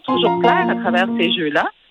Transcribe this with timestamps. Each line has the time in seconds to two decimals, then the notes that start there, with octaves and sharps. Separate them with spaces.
0.08 G#5 C6
0.14 F3
0.25 F5 A#5
0.37 F3
0.44 F5 A#5
0.61 A#3
0.85 A#3
1.08 A#3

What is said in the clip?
toujours clair à travers ces jeux-là.